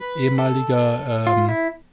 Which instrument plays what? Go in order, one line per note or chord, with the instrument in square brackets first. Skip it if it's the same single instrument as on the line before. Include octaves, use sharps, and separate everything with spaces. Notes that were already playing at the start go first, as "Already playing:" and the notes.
Already playing: [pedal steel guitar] B4
A4
F4
E4